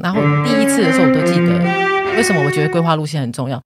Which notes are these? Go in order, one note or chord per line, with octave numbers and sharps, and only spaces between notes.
D3
C#4
C4
F3
G4
F#4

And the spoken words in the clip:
然后第一次的时候，我都记得为什么我觉得规划路线很重要？